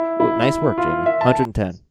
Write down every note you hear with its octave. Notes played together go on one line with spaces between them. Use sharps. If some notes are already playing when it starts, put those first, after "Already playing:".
Already playing: E4
E4
F4
E5
A5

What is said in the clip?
Well, nice work, Jamie. 110.